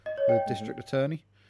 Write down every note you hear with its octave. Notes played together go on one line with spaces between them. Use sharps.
D#5
C#5
G5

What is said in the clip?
the district attorney,